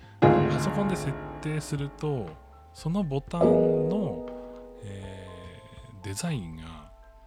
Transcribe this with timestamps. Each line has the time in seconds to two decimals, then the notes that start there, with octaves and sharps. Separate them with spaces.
0.22 G#1 D2 F4 G#4
3.41 B3 G#4 A#4 D#5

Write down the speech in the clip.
あのパソコンで設定するとそのボタンの、えー、デザインが